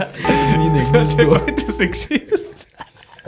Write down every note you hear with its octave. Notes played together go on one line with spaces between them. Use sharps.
A#1 G#4 G5 A5 D#6 B6